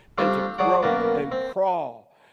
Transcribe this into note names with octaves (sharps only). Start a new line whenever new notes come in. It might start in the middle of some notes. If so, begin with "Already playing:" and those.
G3 A3 C4 D4 F4 G4
F#3 G#4 C#5 D5 F#5
F#2 B2 A#3 B4 A5
C4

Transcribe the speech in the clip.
and to grope and crawl